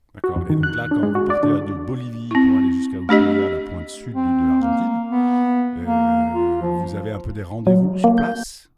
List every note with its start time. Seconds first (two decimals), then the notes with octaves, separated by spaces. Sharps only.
0.24 F#4
0.36 F2
0.50 D#3
0.63 F#6
0.91 D4
1.03 G#3
1.15 F#4
1.30 D5
1.43 D3
2.31 C4 E4
3.09 A3 D4 G4 D#5
4.14 C4
4.61 A#3
5.11 B3
5.85 A#3
6.34 F4
6.62 F3
7.67 F#3
8.04 A#3
8.18 G6